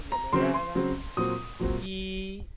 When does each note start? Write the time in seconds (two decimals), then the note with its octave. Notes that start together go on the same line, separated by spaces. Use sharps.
0.12 A#5
0.33 C#3 F#3 C4 C6
0.54 C6
0.75 C#3 F#3 C4
1.17 A#2 F#3 C4 D#6
1.59 A#2 F#3 C4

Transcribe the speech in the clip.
dialogada, y